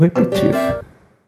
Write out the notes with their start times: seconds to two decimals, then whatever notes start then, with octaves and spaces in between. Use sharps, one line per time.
0.16 B2 F3 D4
0.32 F#3 G4 D5
0.53 C4 A#4 D5 E5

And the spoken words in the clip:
repetir.